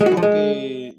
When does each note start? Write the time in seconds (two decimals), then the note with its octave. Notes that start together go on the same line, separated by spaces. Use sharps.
0.01 G#3
0.06 F#4
0.12 E3
0.17 F3
0.23 G#3